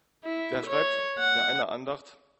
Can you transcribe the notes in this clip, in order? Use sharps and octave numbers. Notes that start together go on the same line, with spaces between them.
E4
C#5
F#5